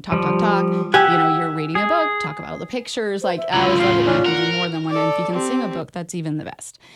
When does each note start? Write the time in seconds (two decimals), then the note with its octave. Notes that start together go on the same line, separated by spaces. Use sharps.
0.12 F3 G3
0.94 G4 E5 F#5 G#5
1.75 G#4
3.22 C5
3.37 E5
3.54 C#2 D3 E4 F4
3.79 A2 C#3 F5 C6
4.05 C#4 D4
4.25 A#4 F#5
4.90 A4 D5
5.33 C4 G4